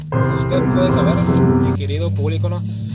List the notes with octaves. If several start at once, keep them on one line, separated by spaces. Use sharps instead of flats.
C2 C5
C3 E3 G3 B3
C2 C5
C3 E3 G3 B3